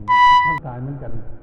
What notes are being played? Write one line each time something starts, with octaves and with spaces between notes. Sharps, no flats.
B5